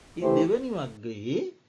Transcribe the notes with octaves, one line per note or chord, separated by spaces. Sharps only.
E3 A3 E4 G4 C5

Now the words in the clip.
ඒ දෙවනි වක්ගයේ